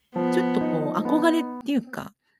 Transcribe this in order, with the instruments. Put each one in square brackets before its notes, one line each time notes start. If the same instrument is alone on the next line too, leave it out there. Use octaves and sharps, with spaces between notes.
[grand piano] F3 [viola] B3
[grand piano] D#4
B3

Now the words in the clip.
ちょっとこう、憧れっていうか、